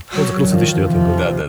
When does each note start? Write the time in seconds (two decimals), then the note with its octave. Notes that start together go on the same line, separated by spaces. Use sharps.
0.12 F#3
0.47 D#3 F3
0.83 C3 F3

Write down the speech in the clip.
он закрылся в 2009 году. Да, да,